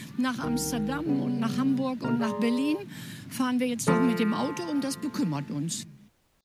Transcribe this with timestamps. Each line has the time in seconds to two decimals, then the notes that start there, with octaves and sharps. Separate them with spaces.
0.43 C2 D#3 D#4 A#4 G5
1.06 C#3 G3 B3
2.04 B2 D3 A3 B3 A#5 F6
2.20 G#4 D5 A#5 C6
3.87 F3 A3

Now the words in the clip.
nach Amsterdam und nach Hamburg und nach Berlin, fahren wir jetzt doch mit dem Auto und das bekümmert uns.